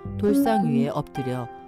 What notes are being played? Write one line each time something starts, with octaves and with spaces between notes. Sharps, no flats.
G2
C#4
G5
A#3